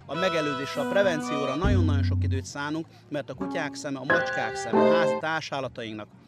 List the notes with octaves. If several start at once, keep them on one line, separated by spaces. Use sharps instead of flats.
B4 E5
B3 B4
D#5 D6
F#2 B3
C#4
G4 C5 F#6 G#6
A3 D#4 G4 C5 A5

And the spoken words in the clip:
A megelőzésre, a prevencióra nagyon-nagyon sok időt szánunk, mert a kutyák szeme, a macskák szeme, házi társállatainknak,